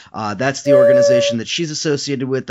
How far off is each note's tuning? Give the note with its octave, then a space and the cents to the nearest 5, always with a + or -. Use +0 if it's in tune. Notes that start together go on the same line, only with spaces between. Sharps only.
D5 -40